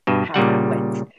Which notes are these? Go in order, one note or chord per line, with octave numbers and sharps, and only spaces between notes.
G2 B2
A#2 C#3 G3 F#5